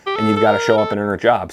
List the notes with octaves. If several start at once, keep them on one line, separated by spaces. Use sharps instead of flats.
G4
A4
A4
A#4
A4